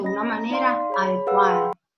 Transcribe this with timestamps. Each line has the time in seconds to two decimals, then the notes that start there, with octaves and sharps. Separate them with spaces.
0.03 C#4 D#5 B5 A#6
0.30 A#5
0.50 D#4 D5 F5 C6
0.90 G#4 C#5 B5
1.27 G#4 B4 F5 F#5 E6
1.42 G5 B5 C6